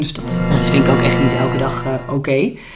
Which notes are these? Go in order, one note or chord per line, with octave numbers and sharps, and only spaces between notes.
B2 F3 A#3 F4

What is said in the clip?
Dus dat, dat vind ik ook echt niet elke dag eh, oké.